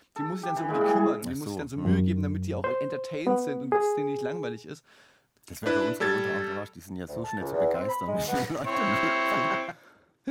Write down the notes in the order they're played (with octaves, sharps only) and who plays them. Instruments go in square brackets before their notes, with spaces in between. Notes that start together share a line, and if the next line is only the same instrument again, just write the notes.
[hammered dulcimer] A4
G4
E3
A#2 G#3
E3 G3
G#4
[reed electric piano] F#2
C5
B3
G#4
[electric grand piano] D4 E4 B4
G3 A4 G#6 A6
[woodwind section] D2
A5
C#2
E2
C4
B5
G#3
B3
[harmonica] C4 E4 C#5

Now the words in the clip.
die muss sich dann so um die kümmern und die Ach muss sich so, dann so hm. Mühe geben, damit die auch entertained sind und es denen nicht langweilig ist. Das wäre bei unserer Unterentourage, die sind ja so schnell zu begeistern, wenn wir Leute mitbringen.